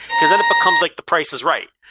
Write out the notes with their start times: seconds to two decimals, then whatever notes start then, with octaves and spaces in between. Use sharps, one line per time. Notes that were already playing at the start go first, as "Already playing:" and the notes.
0.10 A#5
0.40 A#5